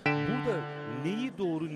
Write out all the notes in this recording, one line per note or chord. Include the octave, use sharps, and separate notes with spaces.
D3 G5 B6 D7 E7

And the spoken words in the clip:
Burada neyi doğru